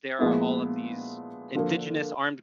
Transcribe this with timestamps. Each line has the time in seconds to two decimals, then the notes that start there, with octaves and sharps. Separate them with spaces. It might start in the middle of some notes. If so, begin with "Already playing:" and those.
0.19 A#2 F3 G#3 B3 E4
1.55 D3 F3 A#3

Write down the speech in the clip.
there are all of these indigenous armed